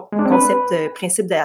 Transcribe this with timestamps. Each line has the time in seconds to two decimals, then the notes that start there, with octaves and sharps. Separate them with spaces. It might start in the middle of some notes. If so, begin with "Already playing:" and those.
0.12 G#3
0.19 D4
0.25 C4
0.32 B4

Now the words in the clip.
concepts, euh, principes